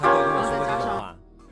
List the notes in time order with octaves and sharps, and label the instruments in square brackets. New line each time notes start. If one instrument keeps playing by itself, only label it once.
[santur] A#3 C#4 F4 G4